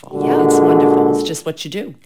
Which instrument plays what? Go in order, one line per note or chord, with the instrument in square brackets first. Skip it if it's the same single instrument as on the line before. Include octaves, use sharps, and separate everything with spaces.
[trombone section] A#2 D3 G#3 F#4